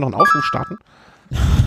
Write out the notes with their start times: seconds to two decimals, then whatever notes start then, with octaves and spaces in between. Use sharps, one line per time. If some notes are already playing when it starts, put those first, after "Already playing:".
0.20 D6
0.25 G#6
0.30 E6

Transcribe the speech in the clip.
noch einen Aufruf starten?